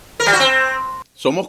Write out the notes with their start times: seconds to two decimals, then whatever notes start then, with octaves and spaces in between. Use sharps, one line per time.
0.20 A#4
0.26 G3
0.33 F#4
0.40 C4